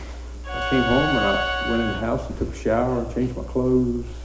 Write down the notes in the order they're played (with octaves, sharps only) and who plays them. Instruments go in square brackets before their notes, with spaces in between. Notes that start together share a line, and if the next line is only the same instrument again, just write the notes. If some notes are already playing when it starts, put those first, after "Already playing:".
[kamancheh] C#5 F#5